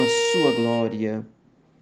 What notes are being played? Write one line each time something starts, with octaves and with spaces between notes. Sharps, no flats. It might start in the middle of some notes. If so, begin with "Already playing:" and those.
Already playing: A#4